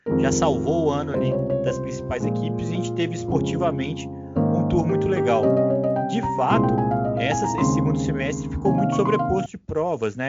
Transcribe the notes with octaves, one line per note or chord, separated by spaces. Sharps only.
F2 D#3 G#3 C4 A#4
C#2 C3 G3 C4 C5
C#5
C#5
C5
A#2 F3 G#3
F4
F2 C#3 G#3
G#2 D#3 A#3 C#4
G4
G4
C3 G3 C#4 D#5
D#5
C#5
D#5
G5
A#5
C2 A#2 G#3 C4 C6
G5
G#5
F5
D#5
F5
G#5
A#5
D#2 C#3 G#3 C4 C6
C3 D#3 A#3 C#4 G#5
F5
C#6
C6
F5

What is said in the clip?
já salvou o ano ali das principais equipes e a gente teve esportivamente um tour muito legal. De fato, esse segundo semestre ficou muito sobreposto de provas, né?